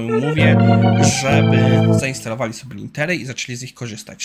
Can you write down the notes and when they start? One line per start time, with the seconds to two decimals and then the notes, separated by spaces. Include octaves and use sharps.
0.09 A4
0.23 A#4
0.38 A2 F#3 A#3 C5
0.60 F5
0.82 F#5
0.93 G5
0.97 F#5
1.12 G5
1.28 A2 E3 A3